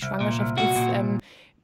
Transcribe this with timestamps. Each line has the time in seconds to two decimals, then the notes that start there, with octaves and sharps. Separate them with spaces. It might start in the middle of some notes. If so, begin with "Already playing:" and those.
0.02 C2
0.21 A#2
0.39 C2
0.57 A#2 F#4
0.76 A#2
0.94 C2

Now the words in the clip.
Schwangerschaft ist, ähm,